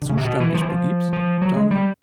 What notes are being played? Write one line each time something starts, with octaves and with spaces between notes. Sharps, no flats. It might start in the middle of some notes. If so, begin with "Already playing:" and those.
D3
C#3
C3
B2
E3
F3
E3
F3
F3
F#3
G#3
G3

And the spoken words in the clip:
Zustand dich begibst, dann